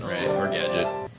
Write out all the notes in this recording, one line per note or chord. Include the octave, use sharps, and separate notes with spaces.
C3 G3 D4 C5
D5
G5
E5
D5
C5
D5
E5
A5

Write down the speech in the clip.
right? Oh. Or gadget.